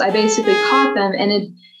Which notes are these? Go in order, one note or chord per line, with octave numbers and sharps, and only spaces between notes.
A4
G#4